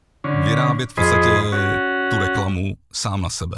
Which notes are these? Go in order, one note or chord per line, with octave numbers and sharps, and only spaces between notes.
D3 C#4
F2 G#4 C5 D#5 B5
C#4 F#4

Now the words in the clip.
vyrábět v podstatě tu reklamu sám na sebe.